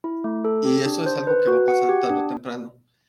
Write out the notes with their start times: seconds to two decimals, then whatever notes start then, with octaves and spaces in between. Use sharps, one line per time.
0.04 E4
0.24 A3
0.45 A4
0.65 G4
0.86 D4
1.06 C5
1.27 B4
1.48 F#4
1.68 F#5
1.89 G4
2.10 D4